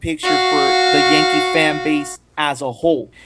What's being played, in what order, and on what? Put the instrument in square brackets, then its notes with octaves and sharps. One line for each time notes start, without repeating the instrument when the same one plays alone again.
[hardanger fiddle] F#4 F5